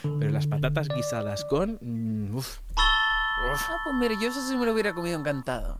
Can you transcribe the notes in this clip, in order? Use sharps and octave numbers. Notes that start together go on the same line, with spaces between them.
D3
D5
A5 B5 C#6 E6 A6 G7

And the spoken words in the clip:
pero las patatas guisadas con... mm, uf. Uf. Ah, pues mire, yo eso sí me lo hubiera comido encantado.